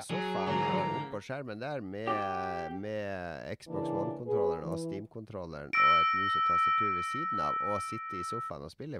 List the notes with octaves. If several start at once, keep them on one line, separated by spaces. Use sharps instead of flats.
F#3 G#4
G#2 D3 E3 A#3
G4
C#3 E3 A#3 D4
B3 G#4 B4
E3
E6 A#6 D7